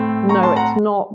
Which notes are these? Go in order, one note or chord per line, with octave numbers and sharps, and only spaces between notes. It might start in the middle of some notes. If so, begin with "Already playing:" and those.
Already playing: A2 A3 C4
A#5 C#6
A5 C6
F#5 A#5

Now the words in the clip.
No, it's not.